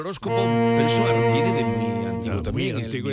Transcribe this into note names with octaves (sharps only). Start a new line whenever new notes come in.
A#2 A#3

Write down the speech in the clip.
horóscopo, pero eso viene de muy antiguo también. Muy antiguo